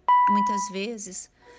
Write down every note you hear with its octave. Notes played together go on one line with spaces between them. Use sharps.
B5